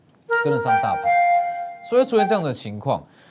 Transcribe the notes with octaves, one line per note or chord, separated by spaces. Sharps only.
A#4
G5
F5
G5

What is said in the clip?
跟得上大盘，所以出现这样的情况。